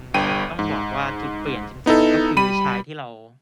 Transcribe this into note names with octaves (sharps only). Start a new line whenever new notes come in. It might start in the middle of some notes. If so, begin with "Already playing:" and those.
G1 G2 G5 D#7
G#2
B3 D#4 E4 A4
G3 B5 D#7